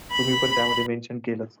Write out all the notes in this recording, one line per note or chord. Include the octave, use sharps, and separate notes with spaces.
B5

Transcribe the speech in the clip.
तुम्ही पण त्यामध्ये मेन्शन केलंच.